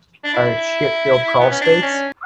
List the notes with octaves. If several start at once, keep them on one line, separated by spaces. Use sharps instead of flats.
D4
E4
B3
C#4
D4
C#4